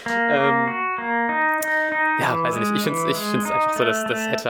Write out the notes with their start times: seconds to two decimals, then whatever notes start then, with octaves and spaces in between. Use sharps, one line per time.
0.06 A#3
0.37 A#3
0.67 F#4
0.98 A#3
1.29 D#4
1.61 D#4
1.92 D#4
2.22 E3
2.53 G#3
2.84 E3
3.15 G#3
3.45 D#4
3.76 A3
4.06 A3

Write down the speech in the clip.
Ähm, ja, weiß ich nicht. Ich finde es ich find's einfach so, dass das hätte